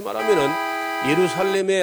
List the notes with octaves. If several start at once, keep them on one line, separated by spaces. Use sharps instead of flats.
E4 G#4 G5 B5